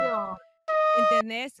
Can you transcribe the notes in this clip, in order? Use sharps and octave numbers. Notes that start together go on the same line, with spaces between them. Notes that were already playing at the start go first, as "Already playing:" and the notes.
Already playing: E5
D#5